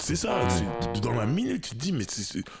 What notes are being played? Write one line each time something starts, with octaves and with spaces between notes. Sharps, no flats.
B2
A#2
G#2